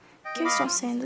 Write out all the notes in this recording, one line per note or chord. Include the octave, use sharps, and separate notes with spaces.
D#5 G5
D#5 F5 B5 D6
F4